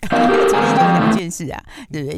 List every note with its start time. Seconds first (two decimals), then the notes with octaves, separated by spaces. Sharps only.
0.12 F#3 B3 D#4 A#4 D#5 F5
0.29 G4 A4 A#4
0.54 E2 D3 G#3 A#3 A#4 G#5
0.77 F3 G5
0.98 E2 G#2 D#3 A3 D#4 E4